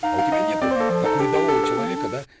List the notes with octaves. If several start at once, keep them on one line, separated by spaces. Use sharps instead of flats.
D#4 F5
F5
D#5
C4 D5
C5
A#3 A4
F3 A4
D#4 A4
D4 G4
G4
A4
A4
A#3
C4
D4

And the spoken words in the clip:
А у тебя нету, как у рядового человека, да?